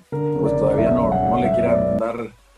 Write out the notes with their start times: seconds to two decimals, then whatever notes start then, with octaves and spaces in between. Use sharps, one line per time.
0.12 D3 A#4
0.35 F#1
0.45 D5
0.57 F#1
0.78 B1 E5
1.00 B1
1.12 F#5
1.23 B1
1.44 F#2 E5
1.65 B3 D5